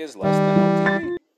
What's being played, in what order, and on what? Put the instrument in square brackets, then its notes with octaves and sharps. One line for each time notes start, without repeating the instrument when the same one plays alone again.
[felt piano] D#3 [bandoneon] G3
[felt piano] E3
A6
F4